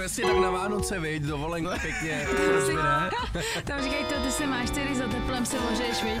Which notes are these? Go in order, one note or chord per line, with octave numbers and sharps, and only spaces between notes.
F#4 A#4 F#5 G#5 C#6
F#3 G4
D#4 E6
D#4 F4 B4 D#5 A5 D#6
C3 F#3 D4 A4
A3 B3 C4 D#4 E4 A4
F4 B4 G5 A5